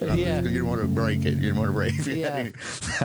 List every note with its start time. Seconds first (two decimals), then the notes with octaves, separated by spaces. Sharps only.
0.09 F1 F2 C3 F3
0.82 F#2 C#3 A3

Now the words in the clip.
Right? Yeah. Because you didn't want to break it. You didn't want to break it. Yeah.